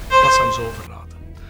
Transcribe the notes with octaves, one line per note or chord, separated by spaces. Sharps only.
C5